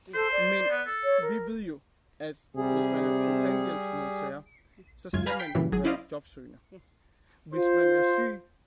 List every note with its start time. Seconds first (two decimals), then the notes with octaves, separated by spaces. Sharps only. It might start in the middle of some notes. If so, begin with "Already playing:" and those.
0.14 A4 C5
0.32 D5
0.70 B3
0.86 A4
1.03 C#5
1.21 A#4
2.56 C3 G3 G#4
5.13 G#1 C#2 F#2 F4 G#6
5.26 B4 F5 G#5 A#5 B5 F6
5.39 G5 B6 C7
5.55 G2 A#2 C#3 E3 F#3 G3
5.72 G#1 F#3 G#4
5.84 C#4 E4 C5 D5 D#5 F5
7.54 F4 C5